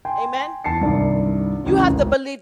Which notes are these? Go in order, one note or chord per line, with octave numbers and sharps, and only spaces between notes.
G5 G#5 C6
E2 A5 C7 C#7
C2 G2 D#3 D5
A1 C#3 F#3
G#1 C#2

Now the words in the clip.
Amen? You have to believe